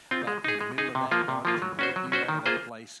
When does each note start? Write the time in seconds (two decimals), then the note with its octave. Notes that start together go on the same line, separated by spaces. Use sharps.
0.11 C4 F4
0.27 G#3
0.44 D#4 G#4
0.61 G#3
0.78 D#4 G#4
0.95 C3
1.11 F3 A#3 F4
1.28 C3
1.45 F3 A#3 F4
1.62 F#3
1.79 C#4 F#4 C5
1.96 F#3
2.12 C#4 F#4 C5
2.28 D#3
2.46 A#3 F4 G#4 C5